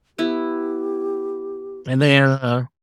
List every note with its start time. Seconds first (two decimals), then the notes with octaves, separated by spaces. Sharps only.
0.18 B3 E4 G4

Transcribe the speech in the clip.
And then, uh,